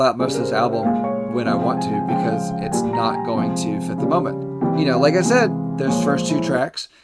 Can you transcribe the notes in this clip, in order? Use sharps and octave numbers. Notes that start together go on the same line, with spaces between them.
C#3 G3 G#4
A#4
C5
C#5
E5
G5
A#2 G#3 F5
C#5
C3 F3 G#3 F5
G5
G#5
G#5
C#3 F3 G#3 G5
F5
F5
G5
A#2 G3 G#5
A#5
G5
G#5
C3 F3 G#3
C#3 G3
C3 E3 G3 G5
F5
C3 E3 G#3
A#2 F3 G#3 C#5
C5
E4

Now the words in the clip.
out most of this album when I want to because it's not going to fit the moment. You know, like I said, there's first two tracks,